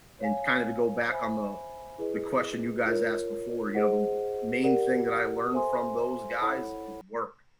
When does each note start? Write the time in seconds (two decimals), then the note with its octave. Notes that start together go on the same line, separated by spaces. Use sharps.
0.20 C#5 F5 G#5
1.09 C5 E5 G#5 B5
1.98 E4 G#4 B4 D#5
2.86 F4 A#4 C#5
3.75 G#4 C5 D#5 F#5
4.64 G4 A#4 D5 F#5
5.53 A4 C5 E5 G#5 C6
6.41 E4 A4 C#5 F#5 B5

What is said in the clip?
And kind of to go back on the the question you guys asked before, you know, the main thing that I learned from those guys is work.